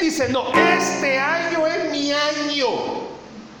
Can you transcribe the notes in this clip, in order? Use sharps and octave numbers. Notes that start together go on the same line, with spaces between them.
C#3 F#3 G3 E4 F#4 A4 C6 A#6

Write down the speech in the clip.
dice, no, este año es mi año.